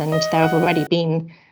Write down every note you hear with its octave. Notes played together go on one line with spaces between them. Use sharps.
D#5
F#5